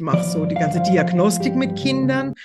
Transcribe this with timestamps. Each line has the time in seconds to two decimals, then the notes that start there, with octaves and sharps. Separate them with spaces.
0.13 F3 D5
0.34 G2
0.56 G2 F5
0.76 F3 F5
0.98 F3 F5
1.19 F3
1.39 G2 G4
1.61 G2
1.81 C#2
2.03 C#3